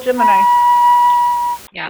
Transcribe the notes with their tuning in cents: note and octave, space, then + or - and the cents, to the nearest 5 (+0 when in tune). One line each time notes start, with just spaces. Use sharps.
B5 -35